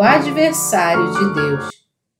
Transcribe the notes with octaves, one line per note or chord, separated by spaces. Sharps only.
D3 F3 G#3 B5 D6
D3 F#3 A3 C#6 F6
D6 F#6
F6 G#6